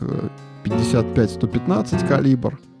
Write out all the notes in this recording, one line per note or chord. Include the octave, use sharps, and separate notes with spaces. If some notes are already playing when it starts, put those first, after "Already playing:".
C#3
F2 B2 A#3 F#4 A4 C#5
B2
A2 C3 F3 F#3 C4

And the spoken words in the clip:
э, 55-115 калибр.